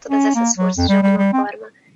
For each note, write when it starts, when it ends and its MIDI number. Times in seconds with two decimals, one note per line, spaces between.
0.10 0.35 61
0.36 0.49 58
0.58 0.70 54
0.77 0.89 41
0.89 1.01 55
1.03 1.15 55
1.18 1.30 55
1.33 1.42 60